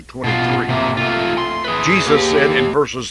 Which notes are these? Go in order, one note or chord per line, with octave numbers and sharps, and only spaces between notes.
B2 F4
C3 A#3
A3 F4
C6
G#4 B4
A#3 G4